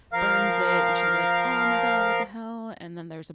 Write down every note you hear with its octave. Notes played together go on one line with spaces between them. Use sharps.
F3 A#4 F5 F6